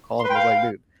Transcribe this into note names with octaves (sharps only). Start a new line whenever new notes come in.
C6
B4
G5
F5